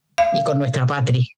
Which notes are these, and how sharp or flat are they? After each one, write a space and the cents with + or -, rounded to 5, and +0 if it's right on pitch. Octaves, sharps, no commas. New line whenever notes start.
F5 -40